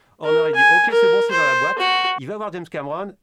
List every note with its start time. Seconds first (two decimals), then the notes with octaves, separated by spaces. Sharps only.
0.24 A#4
0.55 G#5
0.91 A#4
1.31 C5
1.79 F#4